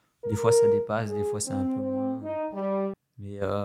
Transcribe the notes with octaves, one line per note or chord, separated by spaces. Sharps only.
A#4
G#4
C4
C4
D#4
G3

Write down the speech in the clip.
Des fois ça dépasse, des fois c'est un peu moins. Mais